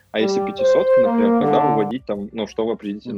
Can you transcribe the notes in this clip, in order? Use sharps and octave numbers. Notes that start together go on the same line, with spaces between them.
G3
C5
A#3
D3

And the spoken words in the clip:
А если 500, например, тогда выводить там, ну, что вы определите Мгм.